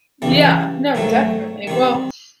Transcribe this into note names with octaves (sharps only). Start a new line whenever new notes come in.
C#3 E3 G3
G#2 D#3 F#3 A3
D#3 G3 C4